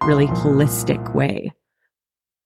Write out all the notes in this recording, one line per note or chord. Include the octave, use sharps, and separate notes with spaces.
C2 C6
A#2 F3